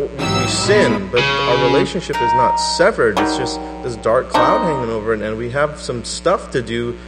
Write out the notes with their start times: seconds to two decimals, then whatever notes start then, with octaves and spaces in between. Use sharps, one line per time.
0.18 G#1 E3 F#3 D#4 G4 E6
0.65 B2 G#3 E4 B5
1.18 C#3
2.13 D#4 A#4
3.17 D#3 F#3 G3
4.34 C4 D4 D#4